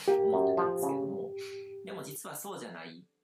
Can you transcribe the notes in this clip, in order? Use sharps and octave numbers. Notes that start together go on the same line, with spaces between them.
A#3 G4
F#2
F3
C#3